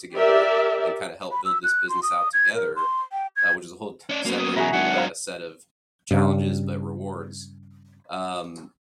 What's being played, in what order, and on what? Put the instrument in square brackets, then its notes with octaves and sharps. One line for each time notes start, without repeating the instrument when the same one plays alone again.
[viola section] G4 A#4 D5 E5
[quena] B5
E6
F#6
C6
D#6
G#6
A#4
C6
G5
G#6
[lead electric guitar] C#4 D5
[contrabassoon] F#2 [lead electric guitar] A#3 B3
[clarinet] D#6
[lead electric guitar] E2 B2 [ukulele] E4 F#4 G#4 [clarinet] A#5
[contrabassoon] G#1 [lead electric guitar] F#3 D4 [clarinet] F#5
[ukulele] C5 F5 A#5
[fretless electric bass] G2 C#3